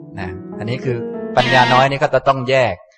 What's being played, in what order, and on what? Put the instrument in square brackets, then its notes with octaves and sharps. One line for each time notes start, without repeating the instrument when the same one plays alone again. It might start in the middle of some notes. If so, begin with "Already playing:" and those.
Already playing: [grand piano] D3 E3
F#3
G#3
A#3
A3
[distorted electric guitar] B3
[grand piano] F3 [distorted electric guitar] A#3